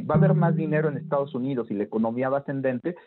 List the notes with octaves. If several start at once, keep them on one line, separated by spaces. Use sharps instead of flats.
D#3 F#3 G3